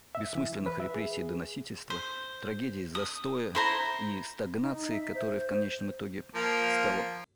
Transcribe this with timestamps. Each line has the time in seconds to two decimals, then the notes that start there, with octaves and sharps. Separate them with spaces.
0.15 E5
0.35 E3
0.66 B4
0.80 E5
0.94 G#4
1.90 C5
2.95 D#6
3.55 E4 C5 A#5
4.62 D#4
4.90 E5
5.15 C5
6.35 F3 A#3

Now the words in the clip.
бессмысленных репрессий и доносительства, трагедии застоя и стагнации, которая в конечном итоге стала